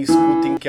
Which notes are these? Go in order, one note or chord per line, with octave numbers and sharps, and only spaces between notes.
E3